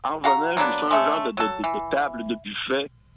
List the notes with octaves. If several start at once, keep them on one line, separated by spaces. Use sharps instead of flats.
F#4 F5 F#5 A#5
F#3 A#3 B3 D4
G#3 A3 C#4
F#3 A4
E3